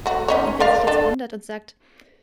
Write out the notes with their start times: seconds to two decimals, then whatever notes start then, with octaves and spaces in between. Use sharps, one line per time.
0.06 A3 F#4
0.28 C#4 D#4 C#5
0.60 A#4 D5 F5
0.87 D4 A4